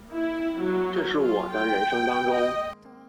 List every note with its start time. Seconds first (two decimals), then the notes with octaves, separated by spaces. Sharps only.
0.11 E4
0.59 F#3
1.19 F4
1.53 G5
2.32 D#5